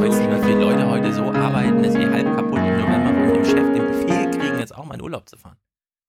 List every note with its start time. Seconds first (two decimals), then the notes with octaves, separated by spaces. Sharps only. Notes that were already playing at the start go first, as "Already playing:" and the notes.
Already playing: D#3 G#3
0.12 B3
0.43 G#3 B3
0.72 C#3
1.04 D#4
1.34 C#3
1.55 G#3
1.65 C#3 A#3
1.95 C#4
2.26 D#3
2.56 F#2
2.87 F3 B3
3.07 C#4
3.17 G#3
3.28 A#4
3.48 C#4 G#4
3.79 C#4
4.10 F3
4.40 C#4